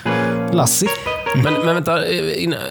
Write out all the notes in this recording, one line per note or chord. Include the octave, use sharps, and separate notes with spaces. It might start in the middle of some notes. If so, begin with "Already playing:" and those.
A#2 F3 A#3 C#4 G#4 B4
A#4 C#5
B4 D#5
A#4 C#5
B4 D#5